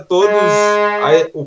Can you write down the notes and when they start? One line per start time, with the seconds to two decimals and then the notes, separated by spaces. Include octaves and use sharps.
0.22 G#3